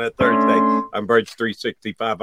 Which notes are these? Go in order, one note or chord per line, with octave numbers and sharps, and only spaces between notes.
A3 C#4 D4 C6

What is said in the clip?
a Thursday on Birds 365.